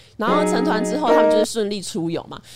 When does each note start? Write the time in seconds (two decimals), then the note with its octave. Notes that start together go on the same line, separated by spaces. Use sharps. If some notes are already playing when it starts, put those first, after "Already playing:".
0.27 F#3 D#4 G#4 D#5
1.06 A#3 D#4 A#4 D#5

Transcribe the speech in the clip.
然后成团之后，他们就是顺利出游有嘛。